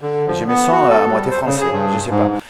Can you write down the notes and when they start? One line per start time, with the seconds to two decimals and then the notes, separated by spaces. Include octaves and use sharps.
0.01 D3
0.27 F3
0.48 B3
0.72 F#4
0.90 A4
1.11 G3
1.31 C5
1.46 C#3
1.61 G#4
1.72 G2
2.10 G#2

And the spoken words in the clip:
Je me sens euh, à moitié français, je sais pas.